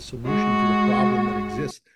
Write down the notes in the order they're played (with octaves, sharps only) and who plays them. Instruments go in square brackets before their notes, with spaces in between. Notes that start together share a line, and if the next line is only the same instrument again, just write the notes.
[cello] G#3 F#4